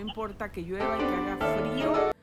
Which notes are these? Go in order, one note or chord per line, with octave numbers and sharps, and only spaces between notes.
C4 G4 A4
B3 C4 D4 G4
D#2 A4 D5 E5 F6
D#4 E4 G#4 D#5
F#4 G#4 A4 D5 D#5 E6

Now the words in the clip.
importa que llueva y que haga frío,